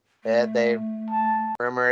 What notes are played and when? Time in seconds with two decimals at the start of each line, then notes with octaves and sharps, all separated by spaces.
0.24 A3
1.10 A5